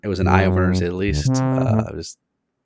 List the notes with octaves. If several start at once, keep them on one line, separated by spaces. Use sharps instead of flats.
F#2
D2
C3
A2